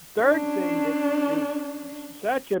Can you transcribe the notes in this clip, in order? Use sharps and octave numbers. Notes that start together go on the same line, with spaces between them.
C#4 D4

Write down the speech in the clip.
third thing that is such a